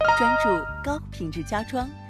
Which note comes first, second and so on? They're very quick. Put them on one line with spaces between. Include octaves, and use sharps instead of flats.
D#5 F6 A#5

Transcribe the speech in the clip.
专注高品质家装，